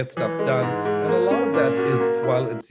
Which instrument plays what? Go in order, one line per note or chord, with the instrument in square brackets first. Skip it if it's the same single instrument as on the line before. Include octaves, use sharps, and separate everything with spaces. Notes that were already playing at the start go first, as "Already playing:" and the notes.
[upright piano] E3 [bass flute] B4
[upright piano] G#3
G#2
G#2
[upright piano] A#3 [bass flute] A#4
[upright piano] C#4
A#2
F#4
A#3
E4